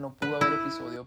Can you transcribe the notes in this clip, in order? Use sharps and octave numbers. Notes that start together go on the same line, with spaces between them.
B4
E4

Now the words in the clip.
no pudo haber episodio,